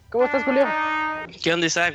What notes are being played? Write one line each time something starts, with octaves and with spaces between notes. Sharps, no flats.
D4
D#4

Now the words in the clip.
¿Cómo estás, Julio? ¿Qué onda, Isaac?